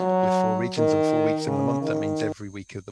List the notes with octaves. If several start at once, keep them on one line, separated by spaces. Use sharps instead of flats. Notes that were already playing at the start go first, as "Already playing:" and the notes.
Already playing: F#3
D#3
C#3
D#3